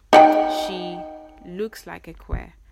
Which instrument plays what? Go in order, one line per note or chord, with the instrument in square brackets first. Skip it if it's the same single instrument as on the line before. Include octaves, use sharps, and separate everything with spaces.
[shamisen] D#4 F#5 G5